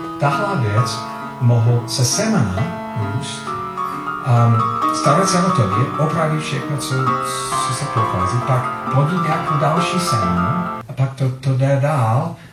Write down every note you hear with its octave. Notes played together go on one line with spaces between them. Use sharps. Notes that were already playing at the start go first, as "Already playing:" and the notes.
Already playing: E3 D#6
C#3 D#6 F6
A3 C#6 D#6
C#3
E3
C#3
A3
C#3
F#3 D6 E6
C#6 D#6
D3
D#6 F6
A#3 D6 E6
E6
C#6 D#6
D#4 C#6 D#6
D6 E6
F#3 D6 E6
C#6 D#6
D3 C#6 D#6
D6 E6
A#3 D6 E6
D#4
F6
E6
C3 C#6 D#6
C#2 C6 D6
F3 B5 C#6
C#6 D#6
A3 D6 E6
D#6 F6
C3 D6 E6
F6
D6 E6
C#2
C#6 D#6
F3 D6 E6
D6 E6
A3
D#6 F6
E6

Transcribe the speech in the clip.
tahle věc mohl se semena růst, um, starat se o tobě, opravit všechno, co, co se pokází, pak plodí nějakou další semeno a pak to, to jde dál